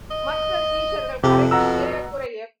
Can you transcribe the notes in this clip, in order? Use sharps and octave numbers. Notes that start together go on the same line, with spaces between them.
D#5
F2 C3 G4
B2 F#5 A#5 E6